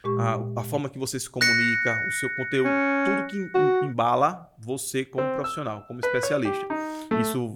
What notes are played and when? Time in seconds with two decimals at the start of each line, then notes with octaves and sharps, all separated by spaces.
0.04 A#2 G#3 G4 C#6
1.41 F#6 A#6 C#7
2.65 C#4
3.55 F#4
5.18 C4
5.44 E6
6.03 B4
6.23 C#5
6.45 G4
6.70 D#4
7.11 A3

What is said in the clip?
a, a forma que você se comunica, o seu conteúdo, tudo que embala você como profissional, como especialista. Isso